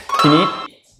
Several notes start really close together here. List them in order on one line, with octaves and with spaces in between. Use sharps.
C#6 D#6 E6 C6